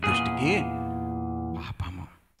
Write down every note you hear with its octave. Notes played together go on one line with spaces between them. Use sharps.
E2 A#2 G#4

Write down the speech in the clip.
దృష్టికి పాపము.